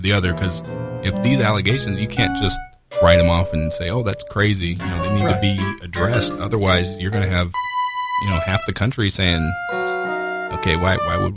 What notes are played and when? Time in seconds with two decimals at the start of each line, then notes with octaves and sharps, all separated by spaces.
0.18 D#2 E3
0.64 A#1 E2 B2 C5
1.11 B2 G3
1.69 C#2 G#3
2.17 C#4 F#5
2.91 C#3 D4 B4 D5
4.61 E2 F3 B3
4.80 C#3 F#3
4.99 F#3 C#5
5.19 C5 F#5
5.58 G#3 E4 G4
5.95 G#2 G3 F4 G#4 D5 A6
6.13 D#3 F3 D4 D#4 F4 C5
6.30 D6
6.67 G3 A4 E5
7.12 D2 A#4
7.54 B5
8.32 E5
9.22 F5
9.69 F#3 B4
10.04 F#2 D#4
10.49 A4
10.96 D5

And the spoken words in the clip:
the other because if these allegations you can't just write them off and say oh that's crazy you know they need to be addressed otherwise you're going to have you know half the country saying okay why why would